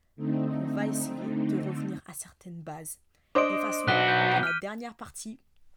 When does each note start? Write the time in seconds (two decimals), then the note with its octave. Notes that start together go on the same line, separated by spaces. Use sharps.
0.16 D3 A3 C4 D#4
3.35 D4 C5 D#5 D6 D7
3.88 B1 F#4 F#6 B6 G7
4.08 G6
4.43 F6 D#7